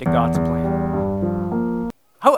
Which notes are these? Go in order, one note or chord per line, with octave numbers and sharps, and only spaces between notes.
E2
E2
G3
G2
F3
A#3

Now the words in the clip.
to God's plan. How,